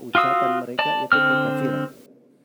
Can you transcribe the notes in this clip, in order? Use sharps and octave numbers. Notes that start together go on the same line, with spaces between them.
F4 F#4 F5 D#6 E6
D5 A5
D3 C4 F6